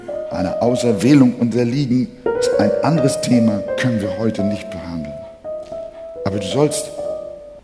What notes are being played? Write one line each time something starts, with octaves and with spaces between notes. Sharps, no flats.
D5
D#5
D5
D#5
E5
D#5
D5
B4
A#4
B4
C5
C#5
D5
D#5
D5
C5
C#5
E5
D#5
D#5
E5
B4
C5
D5
D#5
D#5
D5
D#5
D5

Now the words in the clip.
einer Auserwählung unterliegen, ein anderes Thema, können wir heute nicht behandeln. Aber du sollst